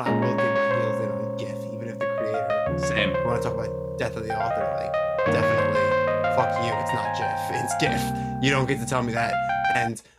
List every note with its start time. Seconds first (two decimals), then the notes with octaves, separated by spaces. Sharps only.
0.06 A#2 G#3 C#4 A#5
0.22 C#5
0.38 C#5
0.55 C#5
0.71 C5
2.01 C#5
2.18 D#5
2.34 F5
2.50 D#5
2.66 D#2 C#3 F3 C#5
2.83 C#5
2.99 C5
3.14 C5
3.32 A#4
4.30 G5
4.40 F5
4.51 D#5
4.61 C#5
4.94 D#5
5.19 C5
5.26 G2 D#3 A#3 C#5
5.43 C#5
5.58 C5
5.75 C5
5.92 C5
6.08 D#5
6.24 F5
6.40 G5
6.56 C6
6.72 A#5
6.89 A#5
7.05 G#5
7.22 G5
7.54 G#5
7.71 F5
7.86 C#2 C3 G3 A#3 G5
9.17 F5
9.33 F5
9.49 G5
9.65 G5